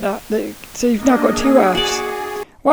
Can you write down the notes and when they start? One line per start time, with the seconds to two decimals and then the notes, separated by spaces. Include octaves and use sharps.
0.97 A#3 D4 D#5
1.26 G#4
1.75 F#4 D5